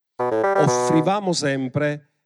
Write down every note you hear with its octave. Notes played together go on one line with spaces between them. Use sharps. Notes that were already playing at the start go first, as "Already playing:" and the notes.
B2
A2
G3
G3
B2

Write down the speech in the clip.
offrivamo sempre